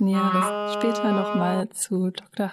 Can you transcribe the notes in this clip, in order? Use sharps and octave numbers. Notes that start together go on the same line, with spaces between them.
F#3
F#3
G#3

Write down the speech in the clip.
Näheres später nochmal zu Dr.